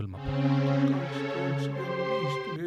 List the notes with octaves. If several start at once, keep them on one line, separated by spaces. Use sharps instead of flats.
C#3 C4 C#4
C#3 A4 C#5
G4 C5 C6